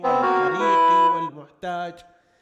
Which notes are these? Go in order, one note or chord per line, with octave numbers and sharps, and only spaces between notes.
B3 C4
A#3 F#4 F5
E4 B4